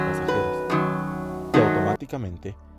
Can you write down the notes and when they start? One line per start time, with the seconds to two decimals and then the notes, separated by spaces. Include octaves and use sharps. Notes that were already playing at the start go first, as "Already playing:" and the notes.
Already playing: F#2 D#3 F#3
0.28 B4
0.70 F#2 D#3 F#3
1.54 G#2 D#3 F#3 A3